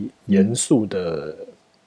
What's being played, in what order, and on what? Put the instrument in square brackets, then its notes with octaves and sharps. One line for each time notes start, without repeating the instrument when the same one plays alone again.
[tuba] G3